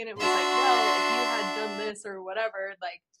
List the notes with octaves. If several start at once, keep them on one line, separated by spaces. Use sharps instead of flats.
D4 F#4 E5 C6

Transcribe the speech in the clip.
And it was like, well, if you had done this or whatever, like